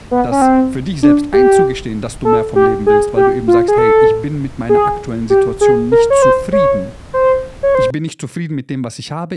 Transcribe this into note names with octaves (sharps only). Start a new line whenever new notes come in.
B3
C#4
C4
D4
G4
A4
G4
G#4
G4
F4
G#4
A4
G#4
G4
G#4
A#4
C#5
C5
C#5
C5
C#5
C5